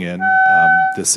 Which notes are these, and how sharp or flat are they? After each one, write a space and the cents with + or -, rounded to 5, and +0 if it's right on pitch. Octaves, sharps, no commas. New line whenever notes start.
F#5 +40